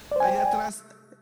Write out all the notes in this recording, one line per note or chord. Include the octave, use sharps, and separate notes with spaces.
C5 D5 G5 G#5